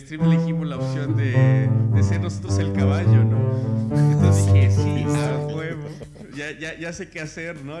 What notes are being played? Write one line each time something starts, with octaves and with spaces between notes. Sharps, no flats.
E3
C3
A2
C3
A2
G2
G2
G2
A2
C3
A2
D3
G2
G2
D3
D3